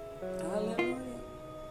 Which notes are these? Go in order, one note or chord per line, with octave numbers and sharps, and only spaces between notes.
F#3
F4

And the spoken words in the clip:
Aleluia.